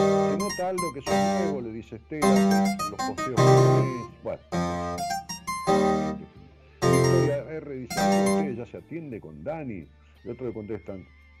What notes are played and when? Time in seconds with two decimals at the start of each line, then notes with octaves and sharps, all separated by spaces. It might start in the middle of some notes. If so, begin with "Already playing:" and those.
Already playing: G2 D#3 G3
0.40 C6
0.50 A#5
0.78 C6
1.07 G2 G3 A#5
2.22 G2 G3 C6
2.36 A#5
2.51 G5
2.65 F5
2.79 D#5
2.99 C4
3.18 D#4
3.37 C2 C3 D#3 G3 F4
3.47 G4
3.57 F4
4.52 F2 F3
4.98 F5
5.10 G5
5.29 A#5
5.48 C6
5.67 D#2 D#3 G3
6.82 F2 C3 F3 A#5
6.93 C6
7.04 A#5
7.91 F5
7.97 G2 G3 G5
8.12 A#5
8.26 C6